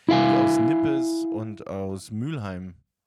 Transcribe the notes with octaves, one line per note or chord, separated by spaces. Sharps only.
E4 E5 F5 G#5